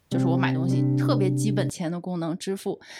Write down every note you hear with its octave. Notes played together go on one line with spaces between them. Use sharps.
C3 G3 C4
C3 G3 D4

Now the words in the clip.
就是我买东西特别基本钱的功能支付，